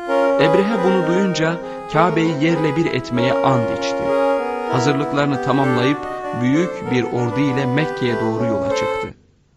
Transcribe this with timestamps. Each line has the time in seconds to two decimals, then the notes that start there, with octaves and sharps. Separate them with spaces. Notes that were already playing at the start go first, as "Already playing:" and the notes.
Already playing: F4
0.08 C#4 A#4
0.39 G#4 B4
0.70 C4 A#4
0.78 B4
0.84 A#4
1.01 D#4
1.31 C4
1.62 G#4
1.92 A3 A4
2.08 A#4
2.19 A#4
2.23 C4 B4
2.49 A#4
2.54 G#4 B4
2.85 E4
3.16 C#4 A#4
3.46 F4
3.78 C#4
4.08 G#4
4.38 B3
4.69 E4
5.00 B3
5.32 G4
5.62 D4 A4
5.83 D5
5.93 F#4
6.03 D#5
6.23 D4 D5
6.54 A4 C5
6.85 B3 A#4
7.01 A4
7.16 D4 A#4
7.31 B4
7.47 B3
7.78 G4
8.09 A3
8.38 C#4
8.69 A4 C5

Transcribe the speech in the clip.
Ebrehe bunu duyunca Kabe'yi yerle bir etmeye and içti. Hazırlıklarını tamamlayıp büyük bir ordu ile Mekke'ye doğru yola çıktı.